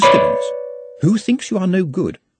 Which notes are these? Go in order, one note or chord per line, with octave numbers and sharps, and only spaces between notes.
B4 C#5 D5 B5